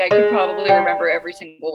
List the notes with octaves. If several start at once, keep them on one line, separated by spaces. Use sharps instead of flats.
G#3
G3